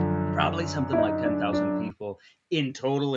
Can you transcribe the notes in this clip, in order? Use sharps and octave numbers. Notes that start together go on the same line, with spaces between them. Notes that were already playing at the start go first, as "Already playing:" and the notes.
Already playing: F#2 D3 F3
E4
D#4
D4
D4